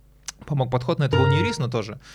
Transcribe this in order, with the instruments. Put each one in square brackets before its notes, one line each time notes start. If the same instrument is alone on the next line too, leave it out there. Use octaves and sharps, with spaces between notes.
[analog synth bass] G2 [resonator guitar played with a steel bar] A#4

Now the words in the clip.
помог подход, но это был не юрист, но тоже.